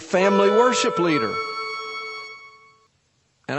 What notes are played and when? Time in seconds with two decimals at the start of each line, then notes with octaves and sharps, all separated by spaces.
0.18 A4 B4 D5
1.09 C#6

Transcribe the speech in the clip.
family worship leader. And